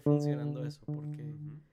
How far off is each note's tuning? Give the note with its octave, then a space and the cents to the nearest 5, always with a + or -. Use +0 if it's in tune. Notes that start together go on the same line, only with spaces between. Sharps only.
D3 -5
D3 +25